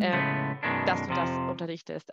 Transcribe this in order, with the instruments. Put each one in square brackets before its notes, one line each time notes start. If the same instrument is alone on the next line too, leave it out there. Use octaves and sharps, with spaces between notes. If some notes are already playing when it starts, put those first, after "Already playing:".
[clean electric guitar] A2 C#3 G#3 A3 B3
B1 F#2 B2 D#3 G#3 D4
F2 C3 F3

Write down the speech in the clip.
Ähm, dass du das unterrichtest.